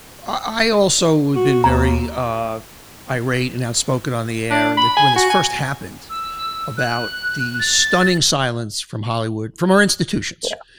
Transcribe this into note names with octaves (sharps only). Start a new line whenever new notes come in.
F#4
D#2 A#5
D4
B5
G#5
F#4
G#5
E6
F#6
A6